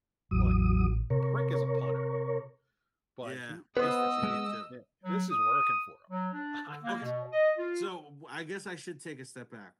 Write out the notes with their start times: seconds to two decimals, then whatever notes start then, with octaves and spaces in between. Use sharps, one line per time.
0.31 A1 E2 F#3 D#6
1.10 C3 A#4 C#5
3.77 B3 B4 C5 D#5 E6
4.23 G#3
5.03 F#3
5.31 D#6
6.10 F#3
6.33 D4
6.67 D3
6.83 A#3
7.03 B2
7.32 D#5
7.58 F4